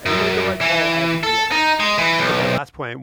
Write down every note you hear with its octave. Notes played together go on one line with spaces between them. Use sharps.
F#2
E3
A4
D#4
G#3
E3
B1